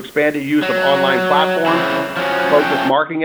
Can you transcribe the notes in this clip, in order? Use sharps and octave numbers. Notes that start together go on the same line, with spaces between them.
F#3
C#3 E3 C4 E4
F3 F#3 C#4
F2 A3 C#4 G5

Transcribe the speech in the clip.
expanded use of online platforms, focused marketing